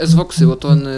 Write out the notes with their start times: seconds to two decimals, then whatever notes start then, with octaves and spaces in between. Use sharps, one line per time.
0.07 E3
0.37 E3
0.68 D#3